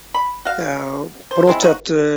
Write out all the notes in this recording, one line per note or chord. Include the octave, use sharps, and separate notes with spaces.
B5
F#4 F5
C5
G#3 C4 E4
F3 D#4 F#4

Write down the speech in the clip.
Eh, på något sätt, eh,